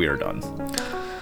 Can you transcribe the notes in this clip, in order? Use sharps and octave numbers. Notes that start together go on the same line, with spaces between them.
A#4
D#4
F#2 D#3 G#3 C#4
C#4
B3
F#4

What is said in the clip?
we are done.